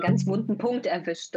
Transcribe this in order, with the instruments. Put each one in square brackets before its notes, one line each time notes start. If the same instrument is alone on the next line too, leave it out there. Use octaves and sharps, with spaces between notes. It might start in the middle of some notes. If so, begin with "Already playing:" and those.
[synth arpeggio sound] C#3 F#3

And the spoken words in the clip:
ganz wunden Punkt erwischt.